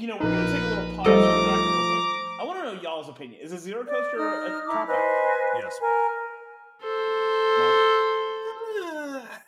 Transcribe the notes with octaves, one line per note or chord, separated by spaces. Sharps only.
A#1 D#4 A#4 B4
F3 G3 A3 A4 D#5 A#5 D6
D5
D#4 D#6 F6
E4 A#5 D6
B4 C5 D#5 G#5
A#4 G#5
A4 C5